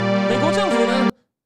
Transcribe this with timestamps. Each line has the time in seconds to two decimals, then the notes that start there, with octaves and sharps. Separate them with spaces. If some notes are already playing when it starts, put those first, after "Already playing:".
Already playing: A#2 G3 D5
0.15 G3
0.43 G3
0.71 A#3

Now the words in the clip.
美国政府呢，